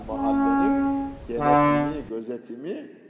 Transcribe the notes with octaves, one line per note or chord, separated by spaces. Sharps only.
C#4
D3